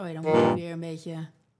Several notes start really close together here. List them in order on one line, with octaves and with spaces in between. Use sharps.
D#3 G2 A#2